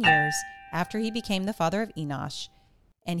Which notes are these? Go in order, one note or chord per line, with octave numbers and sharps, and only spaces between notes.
G5 A6 A#6 E7 F7